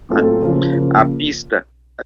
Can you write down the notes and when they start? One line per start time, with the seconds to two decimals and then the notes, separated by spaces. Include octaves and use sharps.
0.10 A2 F#3 C4 F4 A4
0.40 C#3 F3 A#3 F4 C5
0.71 C#3 F3 A#3 F4 C5